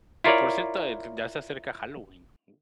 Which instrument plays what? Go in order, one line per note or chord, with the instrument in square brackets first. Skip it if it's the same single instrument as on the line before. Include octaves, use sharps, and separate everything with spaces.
[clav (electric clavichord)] E4 F4 A#4 C#5 D5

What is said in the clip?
Que por cierto, eh, ya se acerca Halloween.